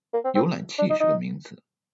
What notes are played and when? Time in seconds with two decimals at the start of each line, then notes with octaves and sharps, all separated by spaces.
0.14 A#3
0.25 C4
0.35 C4
0.79 D4
0.90 D#4
1.01 D#4